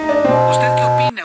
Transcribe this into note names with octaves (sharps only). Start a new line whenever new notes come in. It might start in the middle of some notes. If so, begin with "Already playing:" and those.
Already playing: D#4
D4
B2 C4